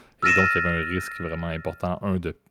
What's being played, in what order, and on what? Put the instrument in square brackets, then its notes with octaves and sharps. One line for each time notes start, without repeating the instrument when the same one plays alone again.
[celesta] E6 F6 A6 A#6 D#7 E7